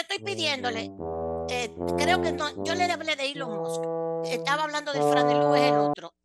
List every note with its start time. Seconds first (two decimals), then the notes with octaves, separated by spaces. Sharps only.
0.19 A2
0.58 G2
0.98 E2
1.77 F2
2.56 G2
3.36 E3
4.95 D3